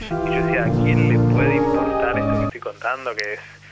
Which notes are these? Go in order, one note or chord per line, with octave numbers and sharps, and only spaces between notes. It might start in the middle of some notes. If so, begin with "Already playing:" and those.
E3 F4 G4
A#2 D3 F3
C#4 D4 G#4 A#4
G4 G#4 D#5
G#2 C#4 D5 D#5